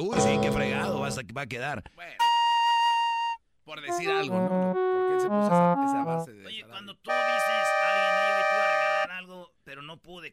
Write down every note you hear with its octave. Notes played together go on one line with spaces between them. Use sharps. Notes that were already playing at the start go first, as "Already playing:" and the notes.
C#2 A2
A#5
F4
G4
F#3
F#3
F#4
G#3
F3
C#4
E3
D5 D#5 G5